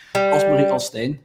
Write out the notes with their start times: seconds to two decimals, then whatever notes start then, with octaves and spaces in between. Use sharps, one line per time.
0.15 G3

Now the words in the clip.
als Marie als Stijn.